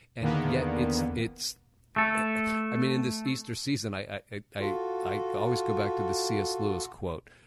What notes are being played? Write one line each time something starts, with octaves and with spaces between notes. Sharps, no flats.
E2 D3 D#3 A#3 B3
A3 A4
F4 F#4 A4